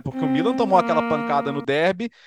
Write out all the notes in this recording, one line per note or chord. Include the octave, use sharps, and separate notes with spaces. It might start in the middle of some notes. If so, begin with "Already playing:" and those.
C4
A#3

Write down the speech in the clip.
Porque o Milan tomou aquela pancada no derby,